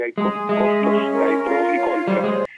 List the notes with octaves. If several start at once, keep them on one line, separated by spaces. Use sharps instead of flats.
G#3 G#4
G#3 E5
C#4
A#4
F4
C#5
G3 C5
G#3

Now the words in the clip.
hay costos, hay pros y contras.